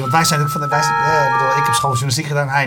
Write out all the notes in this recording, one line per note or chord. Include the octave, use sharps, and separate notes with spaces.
E6
A#4 G#5
D6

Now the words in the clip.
Want wij zijn natuurlijk van de, wij, zijn- eh, bedoel, ik heb schooljournalistiek gedaan, hij